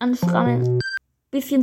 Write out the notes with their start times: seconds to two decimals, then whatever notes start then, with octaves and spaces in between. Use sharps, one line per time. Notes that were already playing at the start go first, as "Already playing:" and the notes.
0.22 F3
0.46 B2
0.62 B2
0.80 G6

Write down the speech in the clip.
anschrammen. Bisschen